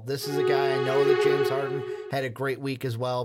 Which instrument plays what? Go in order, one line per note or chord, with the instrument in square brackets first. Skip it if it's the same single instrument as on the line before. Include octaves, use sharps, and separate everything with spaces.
[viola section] F#4 G#4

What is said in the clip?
This is a guy I know that James Harden had a great week as well,